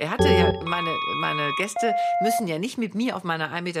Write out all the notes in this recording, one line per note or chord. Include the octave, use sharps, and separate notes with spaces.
F2 F#3 G4 A4 G#6
C#6 D#6
F5